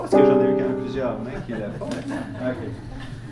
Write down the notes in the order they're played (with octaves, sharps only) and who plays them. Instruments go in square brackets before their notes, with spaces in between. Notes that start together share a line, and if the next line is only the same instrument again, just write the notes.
[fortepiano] C3 G3 D4 G#4